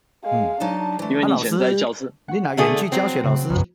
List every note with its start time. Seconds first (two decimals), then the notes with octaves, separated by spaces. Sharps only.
0.24 G#3 F5
0.60 F#3 D4 D#4 A5
0.99 E3 A3
2.28 F#4 F#5
2.57 D3 A3 G#4
2.92 F#3 C4 A#6
3.23 C#3
3.50 B1 F#2